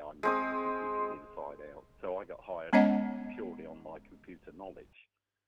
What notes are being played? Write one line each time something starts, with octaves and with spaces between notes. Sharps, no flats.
G#3 C4 D#6
G#3 B3 C#4 C#5 D#5 F#5